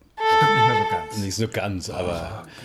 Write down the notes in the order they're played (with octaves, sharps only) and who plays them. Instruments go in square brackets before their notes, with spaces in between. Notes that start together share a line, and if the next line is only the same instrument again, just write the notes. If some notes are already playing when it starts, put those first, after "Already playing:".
[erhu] A4